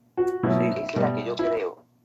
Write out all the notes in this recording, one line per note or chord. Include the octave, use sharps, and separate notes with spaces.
F#4
B2 F#3 E4
B2 G3
E4